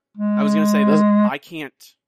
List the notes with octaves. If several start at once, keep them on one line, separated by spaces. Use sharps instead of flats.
G#3